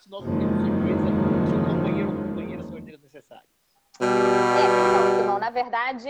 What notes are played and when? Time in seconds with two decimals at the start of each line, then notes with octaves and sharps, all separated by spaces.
0.23 F#1 E2 D#3 F3 F#3 G#3
4.00 B2 G3